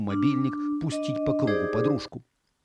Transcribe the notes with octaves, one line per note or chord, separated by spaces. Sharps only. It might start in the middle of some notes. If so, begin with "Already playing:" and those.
D4
D4 D#5
D#4 G4 G#4 C5 D5 D6